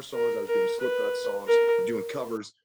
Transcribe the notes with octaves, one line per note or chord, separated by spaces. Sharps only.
A#4
A#4
B4
A#4